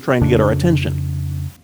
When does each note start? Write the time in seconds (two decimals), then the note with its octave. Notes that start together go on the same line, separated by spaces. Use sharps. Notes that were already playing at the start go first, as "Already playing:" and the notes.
0.22 F2 C#3 D4